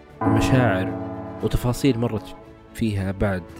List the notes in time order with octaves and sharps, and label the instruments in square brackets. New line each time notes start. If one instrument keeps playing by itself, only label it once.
[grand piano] F#2 A2